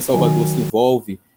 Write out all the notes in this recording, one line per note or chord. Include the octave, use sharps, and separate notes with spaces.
D#3 F#3 G#5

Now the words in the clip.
Salvador se envolve